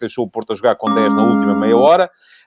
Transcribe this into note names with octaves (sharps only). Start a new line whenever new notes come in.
G#3 C#4 F5 A#5 D6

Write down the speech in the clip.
deixou o Porto a jogar com 10 na última meia hora,